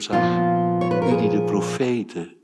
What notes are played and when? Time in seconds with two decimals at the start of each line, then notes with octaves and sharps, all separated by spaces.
0.12 A#2 F3 B3 F4
0.81 C#5
0.91 B4
1.02 A#4
1.11 G#4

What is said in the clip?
zag. U die de profeten